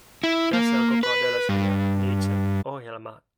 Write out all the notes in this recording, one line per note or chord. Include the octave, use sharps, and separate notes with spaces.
E4
A#3
B4
G2